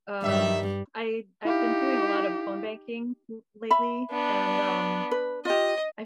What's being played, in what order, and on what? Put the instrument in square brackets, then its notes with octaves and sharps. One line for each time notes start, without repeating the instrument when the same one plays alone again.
[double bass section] G2 [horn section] D#3 E5 [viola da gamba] G3
[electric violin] D#4 G4 [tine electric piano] E4 F5
[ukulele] E5 B5
[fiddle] B3 D4
[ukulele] B4
[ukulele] F4 G4 [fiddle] D#5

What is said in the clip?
um, I I've been doing a lot of phone banking lately, and um, I